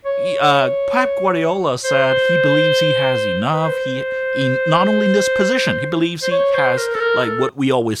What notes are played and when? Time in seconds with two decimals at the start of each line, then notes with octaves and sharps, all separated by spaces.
0.05 C#5
1.84 C5
3.53 B4
3.63 C5
6.22 C5
6.31 C#5
6.54 C5
6.77 A#4
6.94 A4
6.99 A#4
7.22 A4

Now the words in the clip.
uh, Pep Guardiola said he believes he has enough. He in not only in this position, he believes he has like what we always